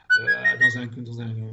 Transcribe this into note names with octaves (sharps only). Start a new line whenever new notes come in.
F#6
G#6
A#6
A#6